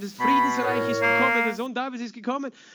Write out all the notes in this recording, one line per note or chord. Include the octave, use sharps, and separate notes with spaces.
B2 B5
A2 A#4 C#5
A#3